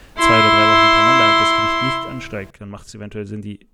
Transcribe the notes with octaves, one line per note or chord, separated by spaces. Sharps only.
E4 C6